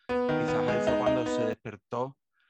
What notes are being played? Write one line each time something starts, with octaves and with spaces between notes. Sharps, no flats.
B3
D#3
B3
G#3
D#4
D#4
B3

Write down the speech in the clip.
Quizás ahí fue cuando se despertó